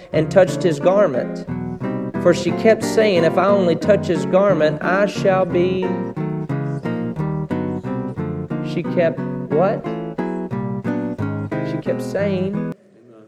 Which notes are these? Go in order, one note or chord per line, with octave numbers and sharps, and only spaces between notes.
E2 C#3 F3
C#3 E3 A3 D4
F#3 B3 D4
F3 G#3 C4
E2 B2 F#3
C2 B2 G3 C4 D#4
E2 B2 G3 B3 E4
A#2 F#3 A3 C4 F4
A#2 F#3 A#3 D4 G4
A#2 G3 C4 F4
A#2 F#3 A#3
F#2 D#3 G#3 B3 D#4
F#3 A3 C#4
D#2 D3 F3 A3 D4
F#3 A3 D4 F4 A4
D2 C#3 F3 A#3
F2 C3 E3 G#3 C#4
A#2 G3 C4 F4 A#4
D#3 F#3 A3
C#3 E3 G#3
B1 A#2 F3 A#3 D#4
D#2 D#3 G3
G2 D3 F#3 B3 D#4
C2 B2 G3 C4
F#2 D3 F3 A3
D3 F3 A#3 D#4
C3 D#3 F#3 B3
C#3 F#3 B3
D3 F#3 A#3 C#4 F#4
E3 A3 C#4 F4
F#3 B3 E4 G#4
C2 A#2 G3
A#2 F#3 B3 D4
G#2 D#3 G#3 C#4
C3 D#3 G#3 C4 E4
B2 G#3 C4
G2 E3 G3
E3 G#3 B3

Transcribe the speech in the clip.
and touched his garment. For she kept saying, If I only touch his garment, I shall be. She kept what? She kept saying.